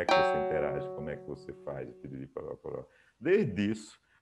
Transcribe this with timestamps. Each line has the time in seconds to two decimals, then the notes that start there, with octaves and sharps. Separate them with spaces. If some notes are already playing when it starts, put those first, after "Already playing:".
0.09 F#3 G5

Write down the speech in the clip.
é que você interage, como é que você faz, desde isso